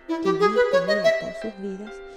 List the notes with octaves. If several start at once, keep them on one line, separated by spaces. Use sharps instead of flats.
E4
G4
G#4
B4
C#5
D#5
E5